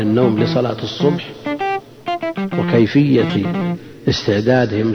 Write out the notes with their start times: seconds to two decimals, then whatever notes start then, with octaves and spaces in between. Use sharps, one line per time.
0.23 G3
0.38 E3
1.00 F3
1.46 D4
1.61 G4
2.08 F4
2.23 E4
2.37 G3
2.53 F3
3.21 E3
3.29 F3
3.45 F3
3.54 G3
3.61 F3